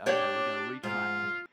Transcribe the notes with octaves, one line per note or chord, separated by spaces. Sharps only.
D4 G4 C#5 D5
G#2 F4